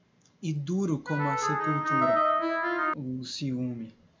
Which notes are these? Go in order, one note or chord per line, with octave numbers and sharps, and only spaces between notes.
B4
A4
G#4
D#4
D#4
E5
D#5
E4
F4
D#4